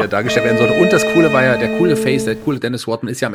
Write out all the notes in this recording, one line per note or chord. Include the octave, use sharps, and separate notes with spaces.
A3 D#5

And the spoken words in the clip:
wie er dargestellt werden sollte. Und das Coole war ja, der coole Face, der coole Dennis Wharton ist ja am